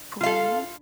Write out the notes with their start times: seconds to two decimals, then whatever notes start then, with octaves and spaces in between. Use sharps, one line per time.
0.21 F4
0.23 F5
0.26 A4